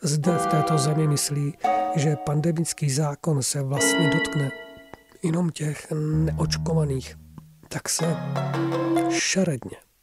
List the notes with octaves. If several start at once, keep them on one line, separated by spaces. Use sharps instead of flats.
E3 G3 G4 B4 F5
D#4 C#5 F#5
A3 C#4 A#4 B5
D#2
F3 B3 G#4 D#5
C#3
F#3 E5
A#3 C4 C#4 E4
B3 D#4 C5
F5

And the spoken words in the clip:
zde v této zemi myslí, že pandemický zákon se vlastně dotkne jenom těch neočkovaných, tak se šaredně,